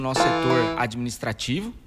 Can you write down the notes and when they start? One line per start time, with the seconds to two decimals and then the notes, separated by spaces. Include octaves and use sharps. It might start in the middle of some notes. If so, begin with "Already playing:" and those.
0.16 E3 F4 A4
0.50 E4